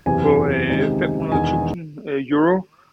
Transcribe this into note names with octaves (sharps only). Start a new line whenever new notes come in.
F#1 E2 C3 E3 G#5
C#2 C3 D#3
E1 E2 D#3 G#5